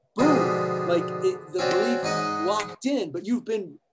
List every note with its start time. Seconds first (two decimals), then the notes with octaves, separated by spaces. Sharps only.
0.19 G#2 B2 D3 F3 G3 G#3
1.59 C4 C#4 F#4 D5
2.03 G#2 D#4 D#5 F#5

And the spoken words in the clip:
boom like it, the belief locked in but you've been